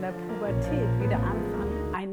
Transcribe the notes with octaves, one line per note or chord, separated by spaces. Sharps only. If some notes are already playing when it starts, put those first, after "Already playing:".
Already playing: D3
F3
A#3
A#1 A#2 C#4
F3
A#3
A1 A2 B3
F3
G#3
D2 D3 A#3
D#4